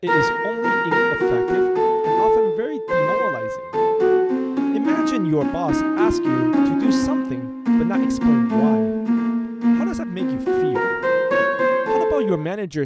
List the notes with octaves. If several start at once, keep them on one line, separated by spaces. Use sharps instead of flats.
A#4
A#4
A#4
F#4
F#4
A4
A4
C5
A4
F#4
C4
C#4
D#4
C#4
D#4
F4
D#4
C#4
C4
A#3
C4
A#3
A3
A#3
A#3
C4
F#4
A#4
C5
C#5
C5
A4